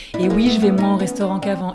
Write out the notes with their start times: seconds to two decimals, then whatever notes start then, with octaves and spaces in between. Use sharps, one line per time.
0.14 D4 E4
0.23 B3
0.30 G#3 A#3
0.46 A3 B3
0.62 B3 C#4
0.78 C#4 D#4
0.99 B3 C#4
1.20 C4 D4
1.42 C4 D4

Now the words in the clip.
Et oui, je vais moins au restaurant qu'avant.